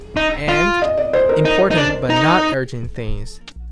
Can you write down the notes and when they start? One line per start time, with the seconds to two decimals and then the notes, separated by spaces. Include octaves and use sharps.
0.17 D#4
0.49 F4
0.82 D#5
0.97 D5
1.13 C5
1.29 A#4
1.45 D#4
1.71 D#4
1.77 D4
2.10 D#4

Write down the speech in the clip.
and important but not urgent things,